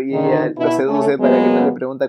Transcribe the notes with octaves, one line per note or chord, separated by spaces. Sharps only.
A#2 D3 D#3
B2 E4
A3 C#4
F#3 G#3 A#3 B3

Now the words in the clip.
y ella lo seduce para que no le pregunta